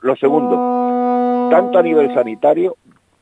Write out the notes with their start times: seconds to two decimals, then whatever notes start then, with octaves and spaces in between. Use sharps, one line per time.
0.25 B3
1.58 B3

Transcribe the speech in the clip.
Lo segundo, tanto a nivel sanitario